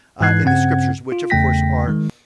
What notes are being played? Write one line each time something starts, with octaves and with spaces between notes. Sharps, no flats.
G#2 E3 F#6 G#6 C7
G2 C#3 C4 F#5 G#6
F4
E2 C#3 A3 G5 A#6 B6
D#3 G#3